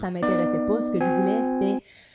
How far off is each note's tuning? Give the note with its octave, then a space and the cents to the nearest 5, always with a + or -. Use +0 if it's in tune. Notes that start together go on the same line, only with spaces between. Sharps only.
B3 -5 D#4 +0 D5 +25
C4 -25 F#4 -45 G#5 +0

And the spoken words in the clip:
ça m'intéressait pas. Ce que je voulais, c'était